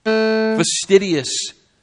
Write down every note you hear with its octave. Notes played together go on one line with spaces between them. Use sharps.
A3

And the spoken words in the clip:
fastidious